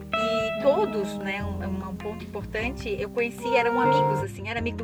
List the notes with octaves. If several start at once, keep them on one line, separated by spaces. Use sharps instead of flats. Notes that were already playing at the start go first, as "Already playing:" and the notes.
E5
A#4
D3 C5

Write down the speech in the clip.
E todos, né, um, um ponto importante, eu conheci, eram amigos, assim, era amigo do